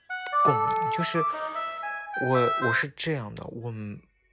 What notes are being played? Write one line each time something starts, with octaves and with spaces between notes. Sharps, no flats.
F#5
D5
A4
A4
E5
D6
D#4
E5
G#5
G5
E5
C5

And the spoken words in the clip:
共鸣。就是我，我是这样的，我，